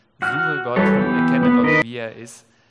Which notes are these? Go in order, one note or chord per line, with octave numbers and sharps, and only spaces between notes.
F#4 F#5 F6
E3 F#3 G3 A4 C#5
E3 B3 G4
B3
D#3 E3 A#4 B4 D#5